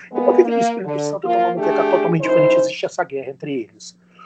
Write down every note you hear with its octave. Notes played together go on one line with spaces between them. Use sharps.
G#3 A#3 B3
A#3
D3
F3 A#3 F4
A3 D4 G4 G#4
F#2 D#4 E4 C5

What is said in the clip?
E por que, que no Espírito Santo eu tenho uma muqueca totalmente diferente? Existe essa guerra entre eles.